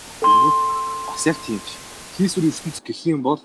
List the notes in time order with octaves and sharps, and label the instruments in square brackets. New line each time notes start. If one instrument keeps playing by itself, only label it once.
[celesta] A4 G5 C6